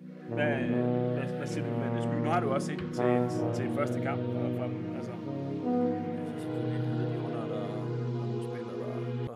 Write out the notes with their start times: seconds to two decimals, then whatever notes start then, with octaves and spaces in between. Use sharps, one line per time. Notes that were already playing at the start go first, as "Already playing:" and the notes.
Already playing: D#3 F#3 B3
0.29 A#2
0.68 B2
1.44 A#2
2.97 G#2 B2 F3 A#3 D#4
3.34 A#2
3.73 B2
5.24 C#3
5.63 B3
6.01 B2 D#3 A#3 F4 G#4 B4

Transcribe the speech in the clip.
Hvad, hvad, hvad siger du med Næsby? Nu har du også set det til et, til et første kamp ja. for dem. Altså, Jamen, altså selvfølgelig lider de under, at der, der er nogle spillere, der, der er